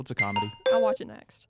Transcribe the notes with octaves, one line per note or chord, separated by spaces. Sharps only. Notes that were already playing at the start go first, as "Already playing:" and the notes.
C7
A#5
C5